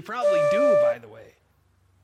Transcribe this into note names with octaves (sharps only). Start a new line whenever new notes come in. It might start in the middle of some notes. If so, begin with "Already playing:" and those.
D5